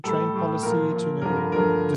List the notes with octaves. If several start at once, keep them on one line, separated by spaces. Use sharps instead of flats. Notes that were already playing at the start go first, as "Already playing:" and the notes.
A2 G3 A4
A2 G3
A#2 F3 A#4
A#2 F3
G2 D3 F3 A#4
A#4
G2 D3 F3 A#4